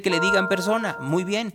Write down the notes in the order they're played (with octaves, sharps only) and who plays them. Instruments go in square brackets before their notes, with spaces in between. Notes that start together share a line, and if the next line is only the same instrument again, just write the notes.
[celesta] A#4 E5 A#5 C6 F6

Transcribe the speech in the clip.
que le digan persona. Muy bien.